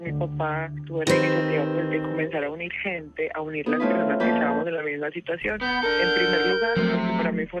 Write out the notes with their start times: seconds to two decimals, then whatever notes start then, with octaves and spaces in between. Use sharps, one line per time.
0.07 D2 D3
1.07 D#3 C4 G4 B4 C5
3.66 B3 D#4
3.80 A3 C4 C#4 E4 F4 B4
4.20 F2 A#3 B4 G5 A5
5.61 B3 G6
5.83 D4 A4 A#4
6.76 C3 F3 F#3 A3 C4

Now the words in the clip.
mi papá, tuve la iniciativa pues de comenzar a unir gente, a unir las personas que estábamos en la misma situación. En primer lugar, porque para mí fue